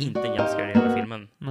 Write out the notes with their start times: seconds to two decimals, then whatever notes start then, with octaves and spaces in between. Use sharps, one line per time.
0.15 F#4 D5
0.38 D#4 G4 C5 D#5 F5
0.75 A#3 B3 F#4